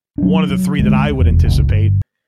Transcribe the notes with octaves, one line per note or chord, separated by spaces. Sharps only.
F#3 D4
F#3
G#1 D2 G#3
F1 E2
F#1 C#2
G1